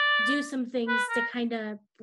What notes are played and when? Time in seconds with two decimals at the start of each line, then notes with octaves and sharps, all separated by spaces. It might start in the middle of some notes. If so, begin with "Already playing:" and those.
Already playing: D5
0.88 B4
1.09 A#4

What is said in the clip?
do some things to kind of